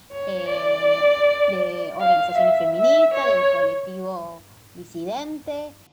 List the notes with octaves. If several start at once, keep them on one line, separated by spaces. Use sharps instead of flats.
C#5
D5
F5
E5
E5
C#5